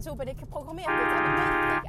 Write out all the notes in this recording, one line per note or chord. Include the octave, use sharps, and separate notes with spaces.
D#4 F4 G4 G#4